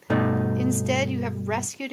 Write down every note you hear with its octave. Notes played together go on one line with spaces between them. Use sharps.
G2 B2 A3 D#4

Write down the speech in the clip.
Instead, you have rescued